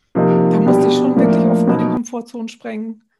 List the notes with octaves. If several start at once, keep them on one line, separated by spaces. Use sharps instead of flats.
C3 F3 A#3 D#4
B2 G3 B3 D4 G4
A2 F3 A#3 D4
B2 F#3 B3 D#4